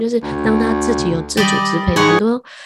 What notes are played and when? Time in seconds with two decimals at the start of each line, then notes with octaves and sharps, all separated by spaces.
0.22 D2
1.37 G3 D5 D#5
1.96 G#2 G#4 C#5 F#5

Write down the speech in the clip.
就是当他自己有自主支配的，很多